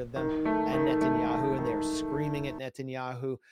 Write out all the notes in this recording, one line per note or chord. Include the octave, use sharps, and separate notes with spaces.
D#3
A3
D#3
A3
A3
D#3